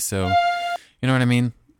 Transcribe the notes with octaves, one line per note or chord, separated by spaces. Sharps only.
F5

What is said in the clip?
So, you know what I mean?